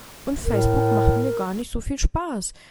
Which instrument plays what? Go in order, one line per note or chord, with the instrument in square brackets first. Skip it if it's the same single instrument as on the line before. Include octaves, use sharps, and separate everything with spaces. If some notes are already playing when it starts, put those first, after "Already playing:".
[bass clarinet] A2 [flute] A#4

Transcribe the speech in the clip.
und Facebook macht mir gar nicht so viel Spaß,